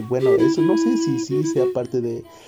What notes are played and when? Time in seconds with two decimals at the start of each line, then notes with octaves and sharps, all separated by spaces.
0.21 G4
0.39 E4
0.57 E4
1.30 F#4
1.43 E4
1.55 F#4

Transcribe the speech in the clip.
Bueno, eso no sé si sí sea parte de,